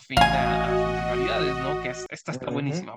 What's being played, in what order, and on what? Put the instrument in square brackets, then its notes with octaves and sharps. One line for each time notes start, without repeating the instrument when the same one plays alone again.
[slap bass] A1 [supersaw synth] F#4 D#5 [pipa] F5 G#5